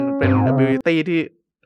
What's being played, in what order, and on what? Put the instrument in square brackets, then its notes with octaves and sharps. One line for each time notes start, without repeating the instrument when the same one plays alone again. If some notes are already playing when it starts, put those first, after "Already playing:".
Already playing: [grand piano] C#4
[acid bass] G2 [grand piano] C4
[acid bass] G#2
C3
C#3
C3